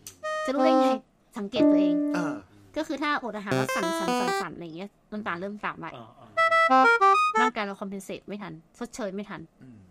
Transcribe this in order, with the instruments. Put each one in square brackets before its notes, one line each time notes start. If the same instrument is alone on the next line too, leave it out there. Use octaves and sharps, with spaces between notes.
[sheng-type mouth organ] D#5
C4
[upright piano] D4 D#5
[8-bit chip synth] C3
C5
E4
B3
G4
[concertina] E5
E5
C4
A#4
G4
D#6
A4